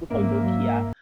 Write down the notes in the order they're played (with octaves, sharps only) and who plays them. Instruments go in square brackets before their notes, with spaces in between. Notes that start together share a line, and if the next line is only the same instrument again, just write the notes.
[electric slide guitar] G#2 D4 [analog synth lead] A#3 [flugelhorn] E5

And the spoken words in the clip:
we call mm-hmm. lochia